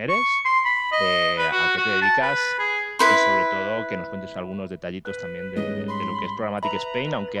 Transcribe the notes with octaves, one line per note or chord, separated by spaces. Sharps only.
C#6
C6
B5
D#5
B4
F#4
F#4
A5
B4
G#4
E4 B4 C6
B4 F#6
G#2 G3 C#4 D#5
B5 C6
B4 E5 A#5 B5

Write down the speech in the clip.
eres, eh, a qué te dedicas y sobre todo que nos cuentes algunos detallitos también de, lo que es Programmatic Spain, aunque